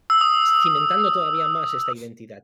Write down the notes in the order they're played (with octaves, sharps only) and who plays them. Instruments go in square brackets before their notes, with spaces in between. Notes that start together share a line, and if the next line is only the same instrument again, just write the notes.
[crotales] E6
D#6